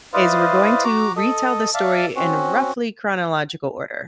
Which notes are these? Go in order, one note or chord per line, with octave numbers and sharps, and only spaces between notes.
E4 B4 C5 D5 D#5 F5
F#4 A#5 D6
A4 D#5
D5 E5 F5 A5
C4 C#4 F#4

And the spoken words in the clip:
is we're going to retell the story in roughly chronological order.